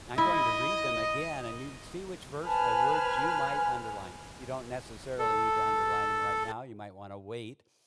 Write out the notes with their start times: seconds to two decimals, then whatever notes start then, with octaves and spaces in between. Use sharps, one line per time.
0.18 E4 D#5
2.46 B4 C5 G#5 A5 F6
5.19 A4